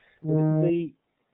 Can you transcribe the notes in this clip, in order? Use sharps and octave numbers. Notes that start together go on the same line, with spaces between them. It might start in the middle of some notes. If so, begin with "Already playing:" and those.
D#3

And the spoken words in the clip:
But the